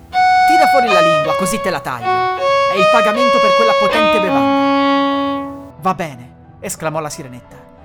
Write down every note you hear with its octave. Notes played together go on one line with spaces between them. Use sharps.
F#5
D#5
C#5
F#4
C#5
D#5
C#5
D#4
C#4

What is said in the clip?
Tira fuori la lingua così te la taglio. È il pagamento per quella potente bevanda. Va bene, esclamò la sirenetta.